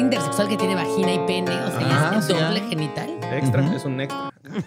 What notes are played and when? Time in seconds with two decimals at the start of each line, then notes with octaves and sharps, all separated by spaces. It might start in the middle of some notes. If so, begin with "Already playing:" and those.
Already playing: A#2 F#3
0.16 C#4
0.59 A3
1.03 F3
1.46 C3
1.91 D#4
2.35 A#3
2.78 G#3
3.22 F3
3.66 E4
4.10 C#4